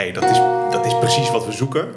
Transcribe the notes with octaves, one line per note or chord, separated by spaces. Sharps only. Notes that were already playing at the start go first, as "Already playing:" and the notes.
A#3 F#4